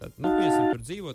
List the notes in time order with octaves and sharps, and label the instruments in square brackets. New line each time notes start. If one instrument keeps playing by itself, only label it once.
[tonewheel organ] D#4 F#4 F5 A5